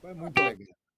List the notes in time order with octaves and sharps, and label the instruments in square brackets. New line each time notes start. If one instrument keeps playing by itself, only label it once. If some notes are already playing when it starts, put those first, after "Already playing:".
[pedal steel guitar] G4